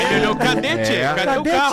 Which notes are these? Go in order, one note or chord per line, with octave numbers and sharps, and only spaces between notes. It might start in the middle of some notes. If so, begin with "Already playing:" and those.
Already playing: A5
E2 D3 A3 C4
D3 A3 E4